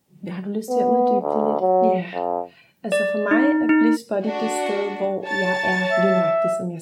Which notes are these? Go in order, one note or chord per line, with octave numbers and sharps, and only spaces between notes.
B3
D2
F#3
F2
D5
D#4
D#4
D4 F#4
C#5 A5 A6
E5